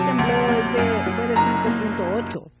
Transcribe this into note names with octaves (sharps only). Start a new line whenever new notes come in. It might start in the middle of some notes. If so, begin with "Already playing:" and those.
Already playing: C3 F#3 A5
D2
A#3
F#2
F#3
F#1 A#5
A#3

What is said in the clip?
tembló, es de, fue de 5.8,